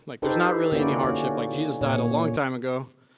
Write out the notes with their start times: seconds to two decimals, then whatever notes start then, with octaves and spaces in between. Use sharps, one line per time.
0.22 D#4 G4 A4 B4 C5
0.72 D3 A#3 C#4 E4 F#4 D5
1.04 C#4
1.81 A#2 C#5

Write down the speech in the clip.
Like there's not really any hardship. Like Jesus died a long time ago.